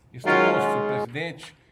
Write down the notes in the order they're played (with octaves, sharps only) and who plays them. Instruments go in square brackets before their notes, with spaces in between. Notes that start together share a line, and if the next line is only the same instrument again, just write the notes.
[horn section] D#3 F#3 C#4 F4 [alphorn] G#3